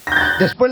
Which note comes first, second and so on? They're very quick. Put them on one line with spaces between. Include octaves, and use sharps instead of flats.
A#6 G6 A6 F#6